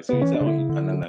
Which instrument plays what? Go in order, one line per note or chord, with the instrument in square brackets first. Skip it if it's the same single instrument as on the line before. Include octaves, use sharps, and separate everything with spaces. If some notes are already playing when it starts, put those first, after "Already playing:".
[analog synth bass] C#3 [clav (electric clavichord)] B3
[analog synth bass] E3 [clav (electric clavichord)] C#4
[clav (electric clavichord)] D4
[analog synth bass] C#3
[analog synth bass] D3 [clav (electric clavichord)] E4
[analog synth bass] C#3
D3